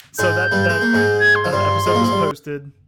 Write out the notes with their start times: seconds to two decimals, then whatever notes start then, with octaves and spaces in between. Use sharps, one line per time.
0.18 G#2 G#3 G6
0.52 G2 G3
0.69 G#3
0.81 A#3
0.94 G#2 G#3
1.20 G#6
1.35 C6
1.44 F3
1.52 G2 G3 C6
1.86 G#2 G#3
1.94 A#2 A#3
2.03 G#2 G#3
2.12 G3